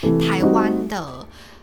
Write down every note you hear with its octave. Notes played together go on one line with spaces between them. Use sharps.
C3 E3 A3
G3 C4 D#4 F#4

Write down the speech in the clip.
台湾的，